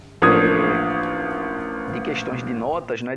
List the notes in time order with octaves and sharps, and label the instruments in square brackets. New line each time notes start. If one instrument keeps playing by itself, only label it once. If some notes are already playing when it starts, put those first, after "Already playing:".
[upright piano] A1 F3 A#3 D4 D#6 G#6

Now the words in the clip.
é, de questões de notas, né?